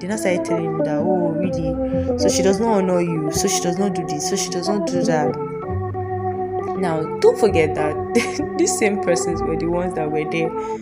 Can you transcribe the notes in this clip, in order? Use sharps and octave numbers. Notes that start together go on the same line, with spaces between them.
E4
D4
E4
A4
G4
D4
C4
B3
D4
C4
G4
G4
A4
A4
A4
G4
E4
F#4
E4
C4
A3
B3
G4
A4
F#4
F#4
G4
F#4
G4
A4
F#4
G4
F#4
G4
G4
F#4
A4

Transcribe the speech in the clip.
They not started telling him that, oh really? So she does not honor you, so she does not do this, so she does not do that. Now, don't forget that these same persons were the ones that were there